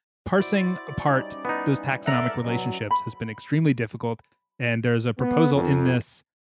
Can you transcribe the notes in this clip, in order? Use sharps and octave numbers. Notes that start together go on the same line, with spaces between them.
E4 F#4 C5 D5
G3 C#4 D#4
E3 B3 D#4 B5 C#6
A4 A#4 D5 E5 F#5 A#5
B2 F#3 C#4
B5
B3
F2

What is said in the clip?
Parsing apart those taxonomic relationships has been extremely difficult, and there's a proposal in this